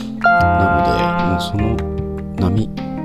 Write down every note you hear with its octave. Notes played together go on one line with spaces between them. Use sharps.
F3 F5 F6